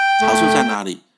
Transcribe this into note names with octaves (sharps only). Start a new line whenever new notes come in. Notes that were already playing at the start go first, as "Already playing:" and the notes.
Already playing: G5
A3